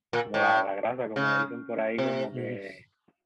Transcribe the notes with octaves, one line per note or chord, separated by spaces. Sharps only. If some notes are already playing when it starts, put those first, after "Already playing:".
A#2
A2
C#3
C3